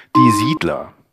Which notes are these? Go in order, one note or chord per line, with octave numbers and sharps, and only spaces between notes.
D#4 C6